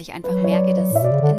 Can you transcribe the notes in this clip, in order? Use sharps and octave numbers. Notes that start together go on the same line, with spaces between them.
F#3 B4
C#5
D5
C#5
A2 E5
B2 D5
C#3
D3